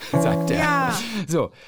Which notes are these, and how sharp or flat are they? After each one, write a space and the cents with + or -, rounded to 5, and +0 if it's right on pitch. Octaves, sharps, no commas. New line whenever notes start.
E3 +20 C#4 +35 C5 +45